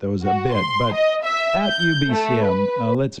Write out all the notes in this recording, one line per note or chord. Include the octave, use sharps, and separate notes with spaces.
F#4
C6
D#5
E5
G6
A3
B4